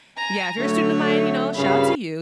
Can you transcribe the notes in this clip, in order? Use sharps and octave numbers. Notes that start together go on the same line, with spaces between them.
G#5 A#5
D3 F#3 A3 C#5
G2 A#2 C#3 F5 B5